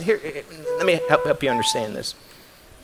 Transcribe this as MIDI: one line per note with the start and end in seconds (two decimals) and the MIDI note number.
0.64 0.84 71
0.97 1.29 71
1.48 1.80 81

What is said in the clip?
Here, let me help, help you understand this.